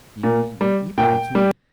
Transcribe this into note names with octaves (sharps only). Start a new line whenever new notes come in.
A#2
G3
A#2 G5
G3